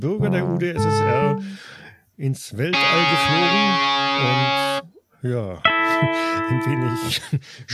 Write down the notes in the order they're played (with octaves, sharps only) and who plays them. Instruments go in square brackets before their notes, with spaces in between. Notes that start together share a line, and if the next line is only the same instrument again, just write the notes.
[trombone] F2 [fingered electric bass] C#3 F#3 G3
[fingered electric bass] G#2 G#3 [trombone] A4
[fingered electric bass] G3
[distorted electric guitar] C#4 G#4
[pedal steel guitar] E4 A4 E5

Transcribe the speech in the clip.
Bürger der UdSSR ins Weltall geflogen und ja, ein wenig